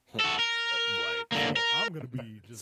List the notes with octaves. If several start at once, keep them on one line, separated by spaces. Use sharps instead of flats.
F#4 A4
A#4
D3 A#3
A#4